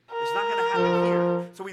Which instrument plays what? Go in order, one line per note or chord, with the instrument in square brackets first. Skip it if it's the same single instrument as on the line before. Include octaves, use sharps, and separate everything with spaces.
[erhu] A#4
[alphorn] F3